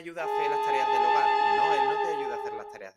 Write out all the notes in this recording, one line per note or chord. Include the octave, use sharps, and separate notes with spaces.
G#4 A5